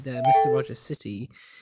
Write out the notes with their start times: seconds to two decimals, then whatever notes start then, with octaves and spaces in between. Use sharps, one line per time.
0.15 E5
0.25 G5
0.34 A4